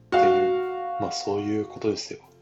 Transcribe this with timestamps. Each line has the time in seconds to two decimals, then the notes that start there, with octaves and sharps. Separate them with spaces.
0.12 F#4 F5